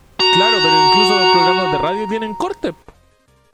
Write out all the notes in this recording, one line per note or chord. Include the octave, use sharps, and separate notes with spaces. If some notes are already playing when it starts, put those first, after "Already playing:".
F#4 A#5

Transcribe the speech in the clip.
Claro, pero incluso los programas de radio tienen cortes. po.